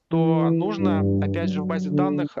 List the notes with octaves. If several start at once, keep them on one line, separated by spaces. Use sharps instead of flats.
E3
G2
F#3
D3